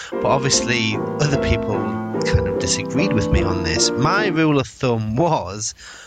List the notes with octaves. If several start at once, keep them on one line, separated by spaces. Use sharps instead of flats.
G3 A#3 F4 C5
A3 C4 F4 C5
A2 E3 G3 A#3 F4
A3 C4 F4 A#4 E5
A2 F3 A3
E3 G3 A#3
E3 G3 C4
E3 A3 D4
D3 F3 A#3 E4
F3 A#3 D4 F4 A#4
D3 F3 A#3